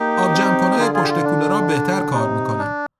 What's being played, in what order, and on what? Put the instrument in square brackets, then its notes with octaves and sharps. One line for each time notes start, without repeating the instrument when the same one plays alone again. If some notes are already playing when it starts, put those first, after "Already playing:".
Already playing: [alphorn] A#3 [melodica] D#4 G4
[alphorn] C4
[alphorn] D3 [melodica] F4 G#4
[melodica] F4 G#4
G4
F4
D4
[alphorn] C3 [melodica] D#4
[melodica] D4